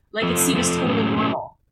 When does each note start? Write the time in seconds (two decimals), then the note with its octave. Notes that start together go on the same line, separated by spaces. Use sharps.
0.22 F3 A3 C4 F4 A4
0.54 F3 A3 C4 F4 A4
0.85 A2 F#3 A3 C#4
1.16 A2 F#3 A3 C#4